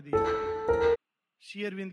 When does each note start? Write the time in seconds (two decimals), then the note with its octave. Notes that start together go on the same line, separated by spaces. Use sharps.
0.13 A4
0.68 A#4